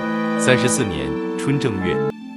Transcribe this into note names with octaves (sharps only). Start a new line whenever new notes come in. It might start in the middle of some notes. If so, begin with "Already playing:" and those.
Already playing: E3 A3 E4 B4 D#5
F#3 B3 E4 A4
C#3 G#3 C#4 E4 A4